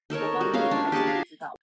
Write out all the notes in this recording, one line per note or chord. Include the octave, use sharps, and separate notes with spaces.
D#4 A4 A#4 C#5
G3 F#4
G#3 C#4 C#5 F5
D4
G4 G#4 F#5 A5
F5 A#5